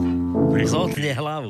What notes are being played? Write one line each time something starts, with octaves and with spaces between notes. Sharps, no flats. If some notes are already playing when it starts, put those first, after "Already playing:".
Already playing: F2
C#3 E3 A3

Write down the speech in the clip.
Zotne hlavu.